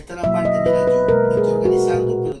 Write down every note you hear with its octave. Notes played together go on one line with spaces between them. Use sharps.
B2 F#3 A#3 E5
D#5
B4
B4
B2 G#3 A#4
G#4
F#4
A#2 G#3